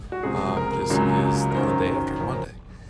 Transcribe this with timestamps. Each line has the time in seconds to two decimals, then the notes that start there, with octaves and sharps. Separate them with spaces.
0.12 F#4
0.23 C#2 C3 F3 G#4
0.57 A#4
0.90 C#2 C#3 F#3
1.51 A#4
1.55 F#2 D#3 F#3 C5
2.20 C#3 F3 A#4